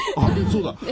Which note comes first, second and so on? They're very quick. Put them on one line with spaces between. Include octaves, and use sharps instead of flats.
G#2 E2 F3 G3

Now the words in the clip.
あ、そうだ。